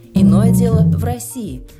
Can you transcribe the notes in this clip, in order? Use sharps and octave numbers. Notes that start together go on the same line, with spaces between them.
C#2 B2 G3
F#3
F#2 D3 E3